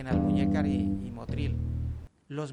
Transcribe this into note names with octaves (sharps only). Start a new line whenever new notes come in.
E2 G2
D#1